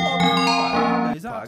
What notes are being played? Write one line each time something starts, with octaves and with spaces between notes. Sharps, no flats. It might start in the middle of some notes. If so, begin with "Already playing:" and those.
Already playing: F3 C4 F5 G5
F3 C4 G#5
C6
A#5
F3 A#3 C#4